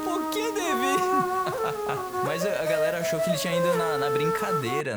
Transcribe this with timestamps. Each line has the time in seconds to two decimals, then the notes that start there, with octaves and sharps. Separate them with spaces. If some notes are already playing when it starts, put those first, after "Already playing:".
Already playing: D#4
0.63 G#4
0.67 F#4
1.53 C5
1.58 A4
1.75 G#4
1.97 F#4
2.12 F#4
2.26 C#5
2.41 D#5
2.64 D#5
3.01 E5
3.16 E5
3.30 D#5
3.35 C#5
3.52 C5
3.76 A4
4.65 F#4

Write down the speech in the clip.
pouquinho devido. Mas a a galera achou que ele tinha ido na, na brincadeira,